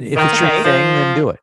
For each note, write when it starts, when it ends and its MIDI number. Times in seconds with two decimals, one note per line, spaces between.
0.16 0.63 51
0.65 1.16 53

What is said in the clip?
If it's okay. your thing, then do it.